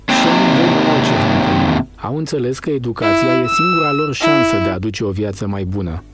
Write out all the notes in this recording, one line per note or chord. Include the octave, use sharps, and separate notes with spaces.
D#2 C3
E4
E6
E4